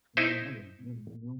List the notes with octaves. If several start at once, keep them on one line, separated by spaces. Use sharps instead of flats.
D#4 E4 C5